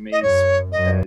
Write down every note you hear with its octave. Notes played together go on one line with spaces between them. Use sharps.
D#5
F#2 C#5
F#2 D#5